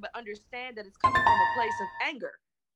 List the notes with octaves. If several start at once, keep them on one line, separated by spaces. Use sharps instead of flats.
C6
A6
A#5